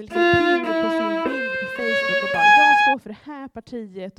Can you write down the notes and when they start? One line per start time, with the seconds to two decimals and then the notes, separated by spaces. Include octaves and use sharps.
0.13 F4
0.66 E4
1.29 C5
1.78 C#5
2.37 G#5